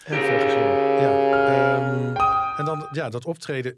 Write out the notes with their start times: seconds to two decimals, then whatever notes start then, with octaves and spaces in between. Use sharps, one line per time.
0.13 C#3 G4 A#4
1.33 F6
2.16 G5 D#6